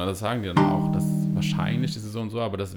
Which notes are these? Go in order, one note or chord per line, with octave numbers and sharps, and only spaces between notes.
D#3 G3 D4 A#5 C6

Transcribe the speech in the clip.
Und das sagen die dann auch, dass wahrscheinlich ist es so und so, aber das